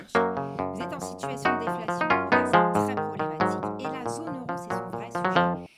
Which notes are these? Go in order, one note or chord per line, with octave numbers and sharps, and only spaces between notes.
F#2 F#3 A#3
C#3
F#2
F3
F#2
C#3
F#2 D#4 F#4
F3
F3
D#4
F#2 C#4 F4
F#2 B3 D#4
F3 G#3
G#2
D#3
D#3
G#2 F#3
G#2
D#3
A#2
F3
F3
A#2 F#3
A#2
F3
F#3
F2 F3